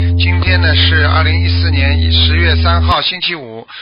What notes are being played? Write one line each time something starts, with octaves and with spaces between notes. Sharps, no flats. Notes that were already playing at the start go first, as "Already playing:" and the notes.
Already playing: F2
F2
E2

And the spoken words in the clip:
今天呢是二零一四年十月三号，星期五，